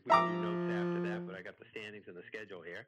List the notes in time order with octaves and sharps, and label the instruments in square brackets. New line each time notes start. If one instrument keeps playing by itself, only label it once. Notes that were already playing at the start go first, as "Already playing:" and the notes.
[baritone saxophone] F3 [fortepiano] E5 A#5 D6